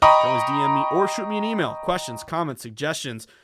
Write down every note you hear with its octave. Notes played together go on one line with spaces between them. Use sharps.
D#5 G5 A#5 B5 C#6 D#6